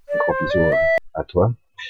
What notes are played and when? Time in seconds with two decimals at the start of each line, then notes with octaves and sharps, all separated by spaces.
0.09 D5
0.30 C5
0.50 D5
0.72 E5